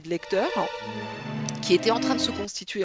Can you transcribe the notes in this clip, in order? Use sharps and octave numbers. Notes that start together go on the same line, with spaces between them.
A#4 B4 D5 A5 A#5
A2 G#3 A5
B2 D3 A3
C4 D#4 E5
F2 B5 E6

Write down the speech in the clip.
de lecteurs qui était en train de se constituer